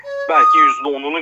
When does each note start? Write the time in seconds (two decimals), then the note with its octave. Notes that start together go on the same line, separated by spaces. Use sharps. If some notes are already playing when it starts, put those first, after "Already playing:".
0.04 C#5
0.34 D#6